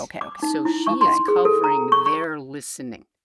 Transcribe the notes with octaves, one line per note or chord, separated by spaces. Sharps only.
D6
D#4
E4
C#6
C6
G#4
A4
A#5
C#6
C#6